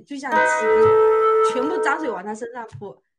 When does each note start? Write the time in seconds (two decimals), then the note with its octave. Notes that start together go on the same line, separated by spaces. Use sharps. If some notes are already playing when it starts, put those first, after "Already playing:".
0.32 D#4 B4
0.60 A4